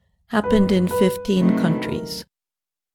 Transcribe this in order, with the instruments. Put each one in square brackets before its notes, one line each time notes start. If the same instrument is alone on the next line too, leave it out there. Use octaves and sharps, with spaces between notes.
[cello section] F#2 D#3 G3 [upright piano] B4
[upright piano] B4
[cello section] C3 D#3 F#3 A3 D4
[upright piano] A#4